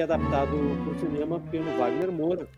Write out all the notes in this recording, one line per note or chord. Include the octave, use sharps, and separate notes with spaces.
D#2 C#3 A3 A4 C#5
F3 B3 C#4
D#3
E4 G4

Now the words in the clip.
adaptado para o cinema pelo Wagner Moura.